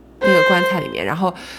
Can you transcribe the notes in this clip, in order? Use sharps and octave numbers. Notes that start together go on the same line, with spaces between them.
C5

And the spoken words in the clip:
那个棺材里面，然后